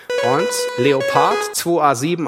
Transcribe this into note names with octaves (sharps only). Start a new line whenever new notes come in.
B4
C#5
B4
B4
C#5
B4
G#4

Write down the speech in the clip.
und Leopard 2A7